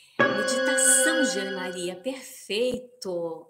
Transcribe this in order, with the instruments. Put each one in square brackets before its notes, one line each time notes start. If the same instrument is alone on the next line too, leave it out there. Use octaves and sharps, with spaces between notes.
[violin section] C4 F#6 G#6 [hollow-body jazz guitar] C#5